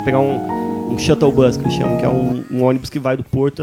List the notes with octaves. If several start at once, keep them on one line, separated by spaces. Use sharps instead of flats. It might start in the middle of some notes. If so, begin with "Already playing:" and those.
Already playing: G#2 G#5
G#2 F5
F#3 F#5
A#3 A#5
G#2
G#2
A#3
C#2
C#3
F3 G#5
A#3 D#5
C#2 F5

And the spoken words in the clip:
pegar um, um shuttle bus, que eles chamam, que é um, um ônibus que vai do porto